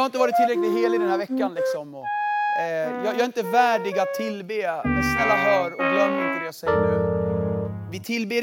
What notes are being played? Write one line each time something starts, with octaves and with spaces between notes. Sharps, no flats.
D5
F5
F4
C4
C5
G#5
B3
A#4
C#5
D#2 D3 B3 G4
C#3 C#7
C#4 D#5
E4
F2 G#2 G#3 A4 A#4 D5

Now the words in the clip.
har inte varit tillräckligt helig den här veckan. Liksom, och, eh, jag, jag, är inte värdig att tillbe, men snälla hör och glöm inte det jag säger nu. Vi tillber